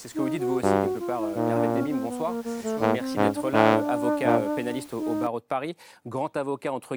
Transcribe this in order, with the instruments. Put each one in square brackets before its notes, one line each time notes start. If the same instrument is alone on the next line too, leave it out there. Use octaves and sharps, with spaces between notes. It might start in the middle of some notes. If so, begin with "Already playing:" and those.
[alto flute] D#4
F#4
[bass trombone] G2 [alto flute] F#4
[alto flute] F#4
F4
E4
[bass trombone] A#2 [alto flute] D#4
[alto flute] D4
C#4
C4
B3
A#3
A#3
A3
[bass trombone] A2 [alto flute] A#3
[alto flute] C4
[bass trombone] G#2 [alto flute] C#4
[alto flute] D4
D#4
[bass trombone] A2 [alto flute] D4
[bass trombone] A#2
[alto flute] D#4